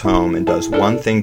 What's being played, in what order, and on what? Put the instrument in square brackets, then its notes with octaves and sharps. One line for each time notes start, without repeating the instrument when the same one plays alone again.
[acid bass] E4
[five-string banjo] G#4 F#5 A5
D4 A4 A#4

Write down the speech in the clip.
home and does one thing